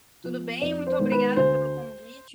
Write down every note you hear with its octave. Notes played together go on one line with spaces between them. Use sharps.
F3 B3
F2 D5
C5
D#3 G#3 B3
B4
D2 C5